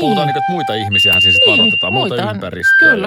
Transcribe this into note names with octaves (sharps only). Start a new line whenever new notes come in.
G5
F7
G6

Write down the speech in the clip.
puhutaan niinku, että muita ihmisiähän siis niin, varoitetaan, muuta muitahan- ympäristöä. Kyllä,